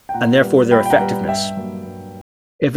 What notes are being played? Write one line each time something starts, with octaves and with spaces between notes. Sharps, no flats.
G5
A#2 F#5 A#5
G3 B3
A#2 G5 B5
G5
F#5 A#5
G3 B3
G2 E5 G5
F#3 A#3
G2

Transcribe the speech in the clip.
and therefore their effectiveness. If